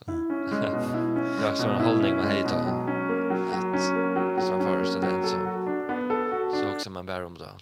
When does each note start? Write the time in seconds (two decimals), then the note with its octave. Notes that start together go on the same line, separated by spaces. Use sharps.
0.08 E4
0.30 C#4
0.51 G#3
0.73 B2
0.94 E4
1.16 C#4
1.38 G#3
1.59 B2
1.80 E4
2.01 C#4
2.23 G#3
2.45 B2
2.66 F#3
2.87 C#4
3.09 A#3
3.30 F#3
3.52 F#3
3.73 C#4
3.96 A#3
4.16 F#3
4.37 F#3
4.60 C#4
4.81 A#3
5.02 F#3
5.24 A4
5.45 F#4
5.67 D4
5.89 B3
6.10 A4
6.31 F#4
6.53 D4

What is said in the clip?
Så. Ja det var också en hållning man hejtar. Att som får student så så också man bär om det.